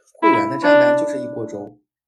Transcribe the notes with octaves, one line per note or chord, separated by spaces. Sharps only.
E4
D4